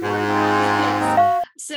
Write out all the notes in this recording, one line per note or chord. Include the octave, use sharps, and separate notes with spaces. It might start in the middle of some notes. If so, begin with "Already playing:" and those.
G#2 B2
C4 F4
D#2 C4 D#4
F#4 F5